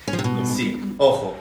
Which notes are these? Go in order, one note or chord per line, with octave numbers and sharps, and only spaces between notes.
C#4
F3
C3
B2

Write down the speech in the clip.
Sí, ojo,